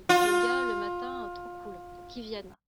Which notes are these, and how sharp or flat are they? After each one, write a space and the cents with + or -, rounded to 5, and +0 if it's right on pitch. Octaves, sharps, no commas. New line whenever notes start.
F4 +20